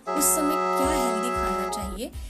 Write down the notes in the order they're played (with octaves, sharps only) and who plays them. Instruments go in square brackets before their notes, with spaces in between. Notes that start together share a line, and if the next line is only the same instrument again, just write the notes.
[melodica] F#3 G#4 E5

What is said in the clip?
उस समय क्या हेल्दी खाना चाहिए,